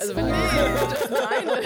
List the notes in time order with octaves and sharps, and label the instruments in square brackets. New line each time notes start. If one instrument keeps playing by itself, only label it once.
[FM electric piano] A1 E4
[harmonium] D#4 F#4 C5 [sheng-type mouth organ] D#5 F5
[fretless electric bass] B2 [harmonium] G3 G#3
[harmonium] C#5 A5